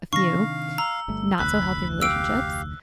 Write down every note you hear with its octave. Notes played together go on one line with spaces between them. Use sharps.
C3 D#3 D4 F5 C#6 A#6
A#5 E6
G1 G3 A3
F1 D2 B5 F#6
G4 F5 E6 D7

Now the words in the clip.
a few not so healthy relationships